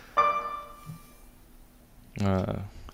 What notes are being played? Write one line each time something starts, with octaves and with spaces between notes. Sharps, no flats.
D5 D6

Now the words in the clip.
А,